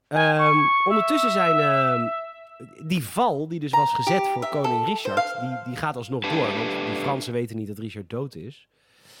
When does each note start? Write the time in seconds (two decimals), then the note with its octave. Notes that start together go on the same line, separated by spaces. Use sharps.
0.14 G#5
0.38 C#6
0.89 E5
3.73 A#5
4.07 G4
4.42 E5
4.64 A4
5.05 C5
5.17 F5
6.24 A3 D4 G4 B4 A5